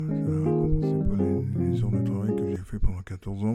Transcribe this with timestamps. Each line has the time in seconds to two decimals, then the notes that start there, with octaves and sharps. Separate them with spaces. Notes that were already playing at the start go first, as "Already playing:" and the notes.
Already playing: D#3
0.09 G#3 C#4
0.27 D#3
0.45 A#3 F4 G#4
0.63 D#3
0.82 G#3 C4 D#4 G4
1.01 G3
1.19 C4 F4 G#4
1.37 C3
1.55 F3 C4 F4
1.74 A#2
1.93 G3 C#4
2.11 G3
2.29 C#4 F4 G#4